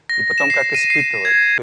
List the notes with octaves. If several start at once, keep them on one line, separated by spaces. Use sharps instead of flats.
A#6
E7
C7
D#7
C7
G#6